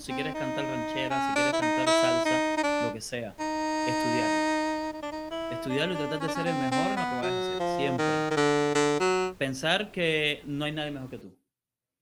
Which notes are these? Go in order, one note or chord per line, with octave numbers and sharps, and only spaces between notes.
C4
D#4
C#4
D4
E4
D#4
E4
D#4
D#4
D4
D#4
D#4
D4
D#4
E4
D4
D4
C#4
D4
C#4
C4
C4
B3
F#3
F3
D#3
D#3
D3
D3
F#3